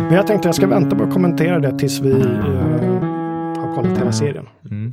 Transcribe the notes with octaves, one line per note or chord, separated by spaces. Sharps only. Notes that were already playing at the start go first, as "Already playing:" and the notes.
Already playing: E3
C#3
A2
G#2
F#2
D#3
F#3
E3
F#3
G#2
A2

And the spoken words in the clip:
Men jag tänkte jag ska vänta med att kommentera det tills vi eh, har kollat hela serien Mm.